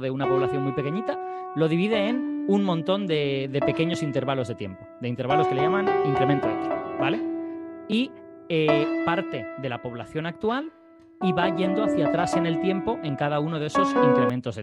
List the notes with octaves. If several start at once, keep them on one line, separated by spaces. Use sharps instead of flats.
F#4 F#5
D4 D5
E4 E5
F#4 F#5
F#4 F#5
G4 G5
F#4 F#5
E4 E5
E4 E5
E4 E5
E4 E5
F#4 F#5
E4 E5
D4 D5
D4 D5
E5
F#5
E4 E5
C#4 C#5
B3 B4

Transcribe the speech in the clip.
de una población muy pequeñita, lo divide en un montón de, pequeños intervalos de tiempo, de intervalos que le llaman incremento ET, ¿vale? Y eh, parte de la población actual y va yendo hacia atrás en el tiempo en cada uno de esos incrementos de